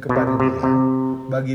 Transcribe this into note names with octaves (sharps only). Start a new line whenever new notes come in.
B2
C3
C3
C3
C3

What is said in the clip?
kepada dia. Bagi